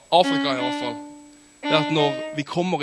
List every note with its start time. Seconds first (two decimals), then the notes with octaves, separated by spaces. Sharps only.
0.23 C#4
0.58 D4
1.63 D4
1.97 D#4